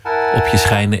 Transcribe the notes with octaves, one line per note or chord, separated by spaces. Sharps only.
E4 A#4 F#5 G#5 A5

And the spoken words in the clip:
op je schijnen.